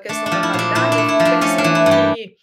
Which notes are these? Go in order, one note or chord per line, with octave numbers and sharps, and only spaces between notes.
A3 D4
D4
F3
E4
A#2
D4
A#2 E4
D4
A3
E4
F3
D4
A3 C#4
D4
E3
E4
G2
G4